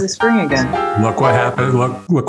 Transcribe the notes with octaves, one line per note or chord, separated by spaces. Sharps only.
G5 A#5 D6 F6 G6
D#1 B1 A#6
F4 G4 G#4 F5 G5 E6
B3 G#4 D5 E5 B5
G2 D#6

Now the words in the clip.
the spring again. Look what happened. Look look